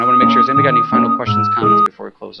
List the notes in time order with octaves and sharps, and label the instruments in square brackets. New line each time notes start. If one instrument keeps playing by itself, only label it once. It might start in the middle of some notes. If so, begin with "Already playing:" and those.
Already playing: [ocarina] D#6
[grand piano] A#3 C#4
D#3
A#3 C#4
[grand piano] G#2 [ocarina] E6
[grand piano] E3 G#3 [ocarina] D#6